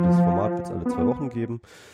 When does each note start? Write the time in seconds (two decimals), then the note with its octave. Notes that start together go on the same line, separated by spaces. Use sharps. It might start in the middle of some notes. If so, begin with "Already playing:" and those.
Already playing: F3
0.85 B3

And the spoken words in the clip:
das Format wird es alle zwei Wochen geben.